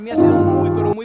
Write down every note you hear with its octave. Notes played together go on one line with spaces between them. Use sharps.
D#4
G#1 G2 D#3 F4
G4
G#4